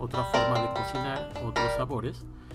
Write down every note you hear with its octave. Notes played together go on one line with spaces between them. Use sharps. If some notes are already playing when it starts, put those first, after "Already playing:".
G3
C4 A#4 D5
C4
G3
G3
D4
D4
G3 A#4 D5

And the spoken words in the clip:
Otra forma de cocinar, otros sabores.